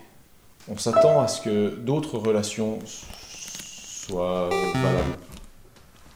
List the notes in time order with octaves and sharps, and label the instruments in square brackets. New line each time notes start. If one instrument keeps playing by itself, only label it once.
[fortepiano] E5 E6
[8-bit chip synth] G4
C3
C#2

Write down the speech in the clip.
On s'attend à ce que d'autres relations soient valables.